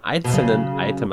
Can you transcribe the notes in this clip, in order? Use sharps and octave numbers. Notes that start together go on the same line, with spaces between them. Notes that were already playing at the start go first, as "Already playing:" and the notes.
B2
C#3 F#3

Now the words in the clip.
einzelnen Item.